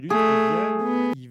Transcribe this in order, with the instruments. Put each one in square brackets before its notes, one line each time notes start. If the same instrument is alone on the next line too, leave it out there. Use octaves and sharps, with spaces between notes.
[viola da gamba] A3 [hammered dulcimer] G#4
[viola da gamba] B3